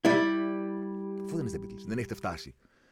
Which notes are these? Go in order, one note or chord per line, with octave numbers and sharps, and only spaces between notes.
G3 E4